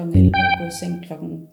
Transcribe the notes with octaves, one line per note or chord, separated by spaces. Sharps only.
F#2
G5